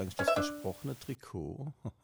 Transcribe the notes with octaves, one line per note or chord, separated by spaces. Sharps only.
C#4
E5
D4